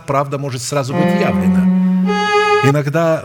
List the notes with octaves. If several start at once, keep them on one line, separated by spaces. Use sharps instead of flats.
F3 G3
F#3
G#4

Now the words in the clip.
правда может сразу быть явлена. Иногда